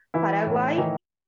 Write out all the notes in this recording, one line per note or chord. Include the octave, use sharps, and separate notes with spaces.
E3 E4
A2
D#3 E3 D#4